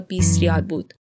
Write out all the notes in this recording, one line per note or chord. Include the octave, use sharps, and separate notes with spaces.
F#2 E3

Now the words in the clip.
20 ریال بود.